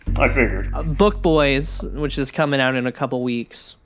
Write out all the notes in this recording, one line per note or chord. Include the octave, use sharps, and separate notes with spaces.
F#1 F4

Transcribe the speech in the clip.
I figured. Book Boys, which is coming out in a couple weeks.